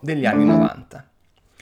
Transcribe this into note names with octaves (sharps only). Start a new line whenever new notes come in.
G#3
D3 A3 D4
E3 E4